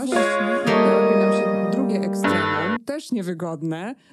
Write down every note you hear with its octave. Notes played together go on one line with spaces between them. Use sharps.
G#3 F4 C#5
G3 A3 A#3 D#4 D#5
G2 A4